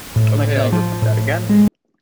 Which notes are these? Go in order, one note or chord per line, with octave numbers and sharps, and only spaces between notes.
A2
F3
A2
G#3